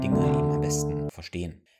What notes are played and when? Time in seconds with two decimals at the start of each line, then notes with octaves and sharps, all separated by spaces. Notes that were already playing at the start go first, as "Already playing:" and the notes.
Already playing: C3
0.11 D2 D3 A3